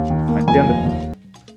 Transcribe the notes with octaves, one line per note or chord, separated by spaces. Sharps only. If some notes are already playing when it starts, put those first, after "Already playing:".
Already playing: D#2
D#3
A#3
F1 G#5
D#2
D#2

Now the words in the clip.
¿Me entiendes?